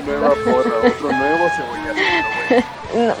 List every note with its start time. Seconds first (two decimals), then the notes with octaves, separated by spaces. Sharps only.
0.09 A3
0.31 A4
1.12 G#5
1.74 D#4
2.05 A5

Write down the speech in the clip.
nueva porra, otro nuevo no,